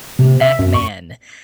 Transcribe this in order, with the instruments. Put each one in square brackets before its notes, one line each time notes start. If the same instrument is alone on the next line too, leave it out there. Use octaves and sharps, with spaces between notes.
[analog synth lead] C3
E5
F#2
C#6